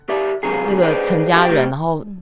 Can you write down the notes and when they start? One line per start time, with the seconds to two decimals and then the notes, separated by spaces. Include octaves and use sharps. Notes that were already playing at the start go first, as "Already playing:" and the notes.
0.09 G4 D5 E5
0.43 C#2 C3 D#3 F#3 G#4
0.82 G#4 B4 C5 D5 D#5 G5
1.33 F#4 G4 A4 E5 F#5 G5
1.45 A3 G4 C5 G5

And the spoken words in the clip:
这个陈家人，然后